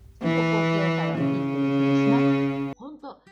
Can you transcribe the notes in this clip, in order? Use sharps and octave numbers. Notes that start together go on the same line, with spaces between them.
E3
C#3